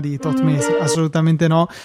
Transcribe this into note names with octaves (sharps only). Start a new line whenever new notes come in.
C4
D4 A#4